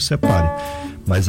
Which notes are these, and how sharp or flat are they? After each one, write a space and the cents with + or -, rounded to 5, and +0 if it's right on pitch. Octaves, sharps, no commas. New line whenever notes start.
D4 -45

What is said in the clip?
separe mas